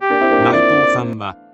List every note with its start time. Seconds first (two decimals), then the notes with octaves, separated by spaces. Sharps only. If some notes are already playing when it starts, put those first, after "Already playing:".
Already playing: G4
0.10 A#3 D4
0.21 C4 E4
0.31 A#3 D4
0.42 D4 F4
0.52 C4 E4 D5